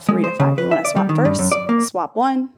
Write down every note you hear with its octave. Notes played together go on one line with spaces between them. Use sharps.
G#3
C5
C#3
B4
E5
D5
G3
D#3
G2
F#2
D5
A#3